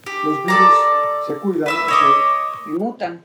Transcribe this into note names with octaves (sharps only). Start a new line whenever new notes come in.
G4
A4 D5 A#5
B4 E5 E6
C#5 D#5 D6